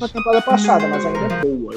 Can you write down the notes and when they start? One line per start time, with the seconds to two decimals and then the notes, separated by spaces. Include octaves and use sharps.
0.17 D#6
0.33 F#5
0.50 G#3
0.64 G#4
0.79 C5
0.93 F#4
1.15 A#4
1.30 F3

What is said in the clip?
na temporada passada, mas ainda é boa.